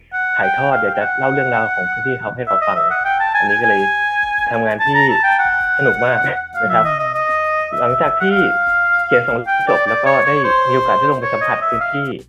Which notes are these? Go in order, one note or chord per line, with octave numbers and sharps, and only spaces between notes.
F#5
G5
F5
G5
F#5
E5
D#5
E5
F#5
G5
A5
G#5
G#5
G#5
A5
A#5
A5
G5
F#5
F5
E5
D#5
D#5
D#5
E5
F#5
F5
G5
D5
D5
C#5
C#5
C5
C#5
D#5
E5
F5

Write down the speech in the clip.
ถ่ายทอด อยากจะเล่าเรื่องราวของพื้นที่เขาให้เราฟังอันนี้ก็เลยทำงานที่สนุกมากนะครับหลังจากที่เขียนส่งจบ แล้วก็ได้มีโอกาสได้ลงไปสัมผัสพื้นที่